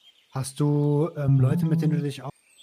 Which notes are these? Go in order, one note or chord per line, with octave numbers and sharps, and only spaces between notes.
C#3
B2
F3
E3